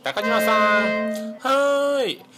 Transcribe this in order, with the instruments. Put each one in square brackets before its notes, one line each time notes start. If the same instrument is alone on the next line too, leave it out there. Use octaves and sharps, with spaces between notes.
[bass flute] A3 [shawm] C5 [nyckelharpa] D#5